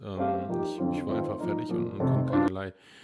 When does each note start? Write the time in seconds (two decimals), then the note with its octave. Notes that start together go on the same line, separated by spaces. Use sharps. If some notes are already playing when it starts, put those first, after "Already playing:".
0.17 A3 C4 G4 C5 F5
0.48 F3 A#3 D#4 G4
0.78 F2 D3 F3 C4 F4
1.08 D#3 A3 C4 F4 C5
1.40 F3 A#3 D#4 A#4
1.69 A#2 F3 A#3
2.00 F2 C3 D#3 A3 C4
2.30 D4 F4 C5